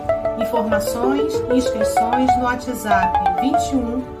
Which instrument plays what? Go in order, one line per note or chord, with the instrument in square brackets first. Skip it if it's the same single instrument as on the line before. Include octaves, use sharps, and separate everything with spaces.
[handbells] E5
E5
E5
D#5
D5
C5
G4
A4
A#4
B4
C5
C#5
F#5
G#5
F#5
F5
A5
G#5
G5
F#5
F5